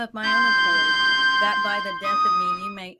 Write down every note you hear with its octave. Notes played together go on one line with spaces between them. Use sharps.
C6 G6
D#6